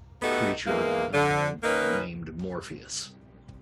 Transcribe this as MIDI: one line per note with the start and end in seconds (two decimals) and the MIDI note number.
0.22 0.52 57
0.22 0.52 59
0.22 0.52 63
0.22 0.52 66
0.22 0.52 67
0.22 0.52 69
0.66 1.04 40
0.66 1.04 44
0.66 1.04 52
0.66 1.04 56
0.66 1.04 58
1.14 1.48 50
1.63 2.00 51
1.63 2.00 58
1.63 2.00 61
1.63 2.00 63
1.63 2.00 71